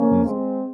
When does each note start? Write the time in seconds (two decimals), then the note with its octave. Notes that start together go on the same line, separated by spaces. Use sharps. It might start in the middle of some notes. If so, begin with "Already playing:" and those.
Already playing: F2 C#3 F3 A#3 C#4
0.25 G#3 C4